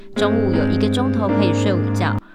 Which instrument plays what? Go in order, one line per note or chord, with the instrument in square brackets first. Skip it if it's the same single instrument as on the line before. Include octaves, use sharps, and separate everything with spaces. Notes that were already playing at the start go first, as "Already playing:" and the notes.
[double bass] G2 [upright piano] G#3 C4
[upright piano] G#3 C4
[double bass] G#2 [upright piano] A#3 D4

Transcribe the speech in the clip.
中午有一个钟头可以睡午觉。